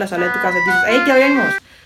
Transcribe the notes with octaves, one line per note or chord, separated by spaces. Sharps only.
B3
B5
F#5
F4
C5
G4